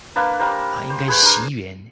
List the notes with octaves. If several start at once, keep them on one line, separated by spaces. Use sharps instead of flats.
A#3 D4 B4
G3 A#4 C5
C5
G#4 B4 C5
D4 A#4